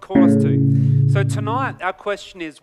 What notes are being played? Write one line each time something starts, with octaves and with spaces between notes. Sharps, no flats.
A2 C#3